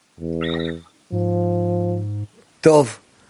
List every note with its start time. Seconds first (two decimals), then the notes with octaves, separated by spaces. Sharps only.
0.20 E2
1.12 G#2 F3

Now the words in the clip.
Tov.